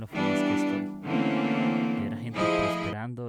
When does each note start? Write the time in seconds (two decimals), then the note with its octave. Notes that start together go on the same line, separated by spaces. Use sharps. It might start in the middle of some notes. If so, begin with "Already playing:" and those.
0.11 E3 G3 B3 D4
1.06 D3 E3 A3 A#3 C4 C#4
2.35 F3 A3 E4 G#4 D#5